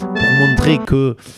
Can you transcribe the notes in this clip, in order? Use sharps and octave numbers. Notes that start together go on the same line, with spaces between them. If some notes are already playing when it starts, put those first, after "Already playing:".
Already playing: F#3 G3 B3
A3 A5
B3
A3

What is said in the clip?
pour montrer qu'il